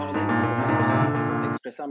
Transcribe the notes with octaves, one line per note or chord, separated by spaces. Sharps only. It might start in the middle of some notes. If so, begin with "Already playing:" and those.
Already playing: G2
G#2
A#2
A#2
C3
G#2
A#2
C3
D3
A#2
A#2